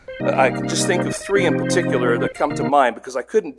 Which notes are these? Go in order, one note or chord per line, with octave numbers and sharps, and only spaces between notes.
C5
C3 G3 A#3 D#4 D#5
F5
F5
F5
D#5
C5
D#5
D#5
C3 F3 C4 D#4 C5
G4
C5
D#5
D#5
A#4
C5
F5
C3 D#3 A#3 D#4 F5